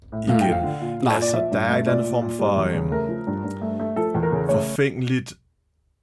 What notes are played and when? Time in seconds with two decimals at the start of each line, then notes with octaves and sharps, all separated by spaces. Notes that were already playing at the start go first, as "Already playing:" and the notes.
0.12 A2
0.29 A3 F5
0.41 G5
0.46 F3
0.52 F5
0.64 D3
0.81 A#2
1.00 A#2
1.17 A#2
1.22 D5
1.34 F3 E5
1.51 G2
1.69 A3
1.86 A#2 D5
2.04 A#2
2.21 A#2
2.39 G3
2.56 E2
2.75 C#3
2.91 A3 A#4
3.09 F3
3.27 G2
3.44 G2
3.62 A3
3.80 A3
3.96 F3 A4
4.15 E2
4.23 A#4
4.32 C#3
4.49 A3 C#5